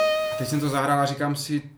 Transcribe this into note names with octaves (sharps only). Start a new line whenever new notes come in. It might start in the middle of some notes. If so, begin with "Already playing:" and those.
Already playing: D#5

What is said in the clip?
A teď jsem to zahrál a říkám si,